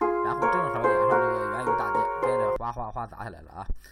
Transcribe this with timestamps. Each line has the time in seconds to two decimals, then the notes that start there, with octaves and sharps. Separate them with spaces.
0.01 F4 G#4
0.42 A#4 C#5
0.84 G#4 C5
1.11 F#4 A#4
1.67 A#4 C#5
1.94 A#4 C#5
2.22 G#4 C5